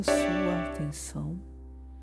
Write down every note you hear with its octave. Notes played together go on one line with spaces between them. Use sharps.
D4 G4 C#5 D5 E5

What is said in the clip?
a sua atenção